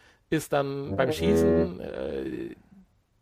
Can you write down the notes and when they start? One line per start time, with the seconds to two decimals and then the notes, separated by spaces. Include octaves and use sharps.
0.86 G2
0.95 F3
1.04 D#3
1.13 E2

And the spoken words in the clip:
ist dann beim Schießen äh,